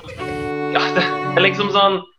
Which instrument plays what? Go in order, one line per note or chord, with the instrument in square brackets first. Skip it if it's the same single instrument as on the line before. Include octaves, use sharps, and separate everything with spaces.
[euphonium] D3 [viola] F#4
[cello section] C#3 F#3 D4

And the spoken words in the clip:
Ja, det er liksom sånn